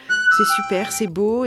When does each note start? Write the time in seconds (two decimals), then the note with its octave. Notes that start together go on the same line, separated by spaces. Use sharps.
0.09 F#6
0.31 E6
0.49 G5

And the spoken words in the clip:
c'est super c'est beau.